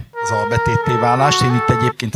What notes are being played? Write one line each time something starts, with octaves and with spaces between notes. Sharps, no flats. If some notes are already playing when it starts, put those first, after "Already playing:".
A#4
A#4
A4
F#4
A4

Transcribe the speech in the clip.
az albetété válást. Én itt egyébként